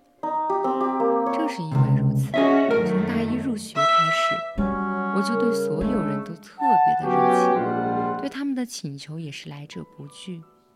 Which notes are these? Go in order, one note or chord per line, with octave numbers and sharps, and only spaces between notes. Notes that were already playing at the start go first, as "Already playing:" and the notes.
D#4
G4
C4
G4
A#3
C#5
C#2 G2 C3
C#4 F#4 G#4 D#5 E5
F#2 D#3 A3 A#4
E5
F#3 G3 C#4
C#3 A#4
G#3 A3 D4
F#5 A5
F#3 B3 C#4 F#4 G4
A#1 G#2 G3 F4 C5 F#5